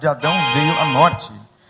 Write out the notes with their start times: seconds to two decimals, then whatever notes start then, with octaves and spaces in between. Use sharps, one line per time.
0.23 A#4 G#5 C6 D#6 F6 G6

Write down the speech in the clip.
de Adão veio a morte.